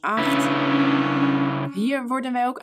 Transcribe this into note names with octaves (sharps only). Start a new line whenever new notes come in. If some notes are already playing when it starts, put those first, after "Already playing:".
C#3 C#4 D4 E4 B4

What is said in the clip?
8. Hier worden wij ook